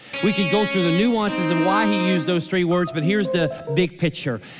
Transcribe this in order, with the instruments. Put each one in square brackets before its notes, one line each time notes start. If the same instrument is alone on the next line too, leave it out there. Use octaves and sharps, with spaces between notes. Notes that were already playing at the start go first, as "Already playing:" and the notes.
[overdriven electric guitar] C#4
[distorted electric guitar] C4 [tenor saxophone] D#4
[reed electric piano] D#6
E5
C4
C5
E5
A#4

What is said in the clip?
We could go through the nuances of why he used those three words, but here's the big picture.